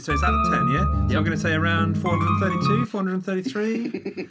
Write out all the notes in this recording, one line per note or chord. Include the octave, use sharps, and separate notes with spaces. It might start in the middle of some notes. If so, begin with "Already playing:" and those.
D2 D6
E6
A3 D#6
F3
C#3
D2
G2
G#3
D#3
G2
G2
G#3
D#3
C6
G2 C#6
D6
G#3 D#6
F3
C#6
C#3 D#6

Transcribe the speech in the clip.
So it's out of 10, yeah? So Yep. we're going to say around 432, 433.